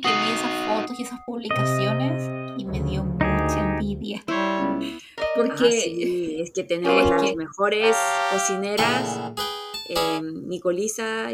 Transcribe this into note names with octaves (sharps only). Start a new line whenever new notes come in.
D#4 F#4 F#5 D#6 C7
C3 D#5
D2 C#3
D2 D#4 G4 G#4
G3 E4 C5 C#5
C#2 B3
A#4 D5 D#5
C#4 F4 G4 A#4
G4 C#5 F5 A5 A#5
A#1 C#3 E3 A3 C6 C#6
G#4 B4 G5
A5
C#4 E4 G#4 C#5 D5